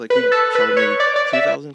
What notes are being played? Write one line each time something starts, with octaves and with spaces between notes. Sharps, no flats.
B4
A4
B4
C#5
D5
D5
E5